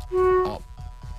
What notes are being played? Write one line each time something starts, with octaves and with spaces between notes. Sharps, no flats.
F#4